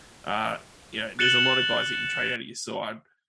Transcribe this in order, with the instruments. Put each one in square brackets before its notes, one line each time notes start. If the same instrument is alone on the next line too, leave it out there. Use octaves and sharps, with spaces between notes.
[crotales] F#6 A6 C#7 E7 F#7 G7